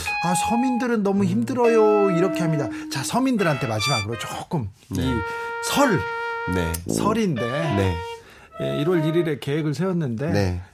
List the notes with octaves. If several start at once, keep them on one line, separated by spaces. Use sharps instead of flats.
G#5
A#2
D#4 E5
C#4 D#4 E5
A4 D6
C5 D#5
A#4
A1
D5
E4 F4
A#4
E5
D#4